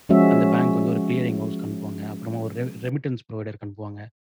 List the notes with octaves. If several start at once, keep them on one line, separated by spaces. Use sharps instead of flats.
F3 G#3 C#4 F#4 E5